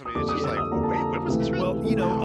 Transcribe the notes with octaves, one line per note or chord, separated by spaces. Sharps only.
D#6
F2 D3 G3 A#3 D6
D#6
E6
D#6
F2 D3 G3 A#3 A#5
A5
A#5
C#2 C3 E3 A3
C#2 C3 E3 A3
A5